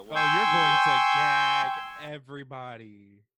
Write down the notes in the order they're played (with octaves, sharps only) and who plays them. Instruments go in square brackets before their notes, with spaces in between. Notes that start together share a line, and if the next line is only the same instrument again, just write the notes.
[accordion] G5 G#5 C6 C#6 E6 G6